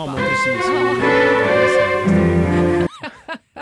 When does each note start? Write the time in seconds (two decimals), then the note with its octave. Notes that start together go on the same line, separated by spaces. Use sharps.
0.17 C5
0.57 F#4
1.00 C#4 D4 A4 B4
1.44 F#4 C5 D5
2.03 F2 E3 F3 G3
2.43 D3 F3